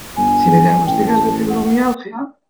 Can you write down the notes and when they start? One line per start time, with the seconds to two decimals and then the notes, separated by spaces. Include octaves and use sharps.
0.16 G1 G#5
0.86 A1 G5
1.07 A5
1.50 F#5